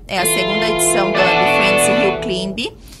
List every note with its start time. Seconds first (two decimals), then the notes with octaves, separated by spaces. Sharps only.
0.20 E3 F4 A4
1.15 B3 F#4 D5 A5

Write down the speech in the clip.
É a segunda edição do, do Friends Rio Climb,